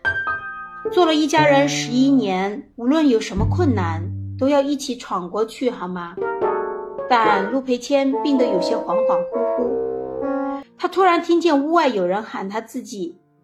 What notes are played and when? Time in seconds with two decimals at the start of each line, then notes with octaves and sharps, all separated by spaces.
0.05 G6
0.27 D#6
0.85 A4
1.37 D3
3.37 G2 G3
6.17 G4 A#4
6.41 F#4 G#4 A4 D5 D#5
6.98 C#5
7.24 E4 G#4 A#4 B4 D5
8.12 A3
8.37 B3 C#4 D#4 E4
8.90 C5
9.32 E4 A#4 C#5
9.60 C2
10.22 C4 C#4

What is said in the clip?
做了一家人十一年，无论有什么困难，都要一起闯过去，好吗？”但陆培谦病得有些恍恍惚惚。他突然听见屋外有人喊他自己